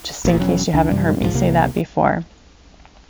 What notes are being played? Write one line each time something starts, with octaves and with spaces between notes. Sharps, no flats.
A1 A#2
E1 F#3 C#4
C#2 D4
F#2 C3 G3
B1 G#2 D#3 F3
C2 C3 A#3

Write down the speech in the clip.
just in case you haven't heard me say that before.